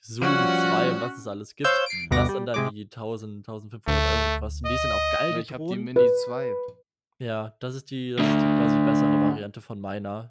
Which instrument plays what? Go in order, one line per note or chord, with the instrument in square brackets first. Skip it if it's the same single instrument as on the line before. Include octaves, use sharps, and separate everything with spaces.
[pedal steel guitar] F3 G3 C#5 [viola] C#4 F#5 [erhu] F#4
[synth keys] C5 C#5 F5 E6 G6
C7 D7
D2 G2 B2 B3 D6 A#6
G3
C3 G#3 D6
[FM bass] D2 [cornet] A3
[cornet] D#5
[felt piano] B4
[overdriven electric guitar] D2 D3